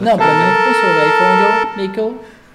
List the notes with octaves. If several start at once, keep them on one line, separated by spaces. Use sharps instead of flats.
A4 A#4 A5